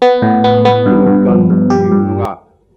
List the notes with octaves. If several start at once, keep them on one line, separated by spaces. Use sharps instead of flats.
B3
A2
B3
B3
G2
G2
F3
G2
G4
G2